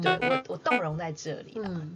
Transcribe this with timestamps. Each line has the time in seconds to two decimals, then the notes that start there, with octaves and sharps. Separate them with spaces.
0.06 F#4
0.22 B3
0.30 C4
0.71 B3